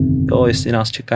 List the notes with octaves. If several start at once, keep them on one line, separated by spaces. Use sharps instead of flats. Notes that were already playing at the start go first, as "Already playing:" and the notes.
Already playing: G1 F2 C3 D#3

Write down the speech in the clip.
jo, jestli nás čeká